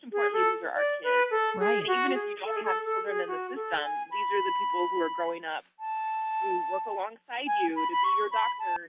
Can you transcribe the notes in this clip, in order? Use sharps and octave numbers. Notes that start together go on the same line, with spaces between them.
G#4
A4
D5
B4
A4
G#4
F#4
G#4
A4
G#4
A4
A4
G#4
F#4
A4
G#5
B5
A5
G#5
B5
B5
C#6
B5
A5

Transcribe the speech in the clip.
importantly, these are our kids. Right. And even if you don't have children in the system, these are the people who are growing up to work alongside you, to be your doctor,